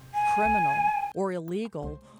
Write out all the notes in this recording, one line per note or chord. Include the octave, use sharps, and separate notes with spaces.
G#5